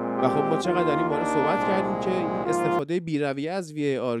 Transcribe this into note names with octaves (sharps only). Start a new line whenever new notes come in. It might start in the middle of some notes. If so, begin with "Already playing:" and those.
Already playing: A#2 G#3 C4
G4
D#2 D#3 A#3 F4
D4
C2 A#2 G#3 C4
G#2 F3 A#3 F4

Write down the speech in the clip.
و خب ما چقدر در این باره صحبت کردیم که این استفاده بیرویه از VAR